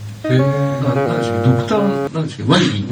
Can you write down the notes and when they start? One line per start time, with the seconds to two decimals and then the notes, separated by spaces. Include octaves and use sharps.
0.24 D#4
0.39 C#4
0.85 C#4
0.96 C#3
1.06 A#2
1.77 C#3